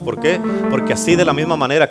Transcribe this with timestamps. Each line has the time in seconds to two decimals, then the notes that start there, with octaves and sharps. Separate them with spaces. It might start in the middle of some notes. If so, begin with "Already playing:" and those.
Already playing: D#2 D3 F3
0.17 A#3
0.33 A3
0.44 A3
0.49 G3
0.64 A3
0.79 D#4
1.10 D#2 D3 F3 C4
1.41 A#3